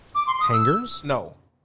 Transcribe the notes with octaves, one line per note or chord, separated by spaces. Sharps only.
D6
C6
D#6
E6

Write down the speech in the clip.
Hangers. No,